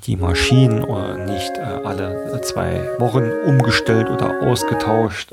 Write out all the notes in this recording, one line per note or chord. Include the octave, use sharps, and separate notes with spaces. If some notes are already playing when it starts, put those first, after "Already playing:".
C#4 G#4 C#5
F5
D#5
C#4 F#4 C5
D#5
C#5 F5
C#4 G#4 C#5
D#5
F#4 C#5
D#5
D#5
C#5
D#4 A#4 C#5
C#4 F#4 C#5
D#4 A#4 C#5 A#5
G#5
F#5